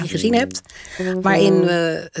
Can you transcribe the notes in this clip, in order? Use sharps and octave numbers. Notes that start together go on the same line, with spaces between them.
F#2
F#3
E3